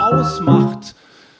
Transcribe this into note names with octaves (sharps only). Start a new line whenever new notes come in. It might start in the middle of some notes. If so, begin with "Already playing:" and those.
Already playing: E6
D#2
C#3 F3 G#3